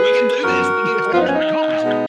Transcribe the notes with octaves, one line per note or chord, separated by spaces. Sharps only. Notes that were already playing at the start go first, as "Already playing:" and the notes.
Already playing: G#4 B4
F#2 F3 B3 F#4 A#4
F#2 F3 B3 F4
D#4
C#4
D#4
B2 G#3 B3